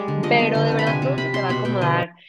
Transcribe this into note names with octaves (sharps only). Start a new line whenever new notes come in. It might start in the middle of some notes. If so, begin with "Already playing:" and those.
Already playing: G3 G#3 D5
D3
F3 D#5
B3
D3
C4
B5
C3 G#5
C3
C3 B5
C4 C6
B2 B5
B2 G5
D3 D#5